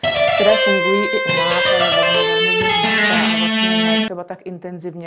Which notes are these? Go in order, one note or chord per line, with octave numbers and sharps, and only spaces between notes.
E5
D5
E5
D5
C5
C5
B4
C5
D5
E5
D5
C5
A4
A4
G#4
A3
G#3
A3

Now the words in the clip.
které fungují i u nás, ale velmi, velmi zřídka a vlastně ne třeba tak intenzivně,